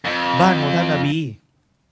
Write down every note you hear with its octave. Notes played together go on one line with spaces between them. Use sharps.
F2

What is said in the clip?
บ้านของท่านนาบี